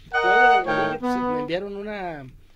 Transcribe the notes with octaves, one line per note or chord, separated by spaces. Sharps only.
A#4 D#5 F#5
A2 D#3 A3 C#5 G5
B3